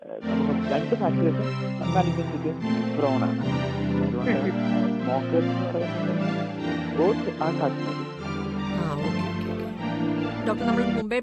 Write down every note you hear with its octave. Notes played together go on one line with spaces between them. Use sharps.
F2 D3 A3 C4 A#4 D5
C5 E5
C3 G3 C4
C6 E6
F2 C3 E3 A#5 D6
A#2 A3 C4 A5 C6
A5 C6
E2 C3 E3 G3 D4 G5 A#5
A#2 G3 A#3 D4 E5 G5
E5 G5
A#2 F3 C4 C5 E5
D5 F5
A2 E3 G3 D4 E5 G5
F5 A5
F2 E3 A#3 D4 G5 A#5
A5 C6
D3 F3 C4 C6 E6
C6 E6
E2 D3 G3 D6 F6
A#5 D6
G2 F3 A3 A5 C6
A2 E3 A#3 D4 G5 A#5
F5 A5
E2 E3 G3 A#3 D5 F5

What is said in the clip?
നമുക്ക് രണ്ട് ഫാക്ടേഴ്സും മാലിഗ്നൻസിക്ക് പ്രോൺ ആണല്ലോ. അതുകൊണ്ട് സ്മോക്കേഴ്സ് എന്ന് പറയുന്നത് തന്നെ both are carcinogenic factors uh okay okay okay doctor നമ്മൾ മുമ്പേ